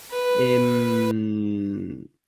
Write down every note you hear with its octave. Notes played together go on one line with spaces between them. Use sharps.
B4